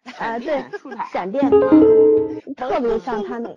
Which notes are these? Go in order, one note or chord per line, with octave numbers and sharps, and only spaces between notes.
C#4
G#4
C5
D#4
A4